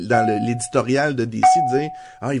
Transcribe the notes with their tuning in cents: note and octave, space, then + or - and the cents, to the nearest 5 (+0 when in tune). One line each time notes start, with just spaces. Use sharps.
F#5 -25
F#5 +15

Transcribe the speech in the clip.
dans le- l'éditorial de DC de dire, ah, ils